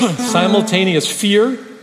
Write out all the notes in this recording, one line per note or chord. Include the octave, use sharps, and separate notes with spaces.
B3
A3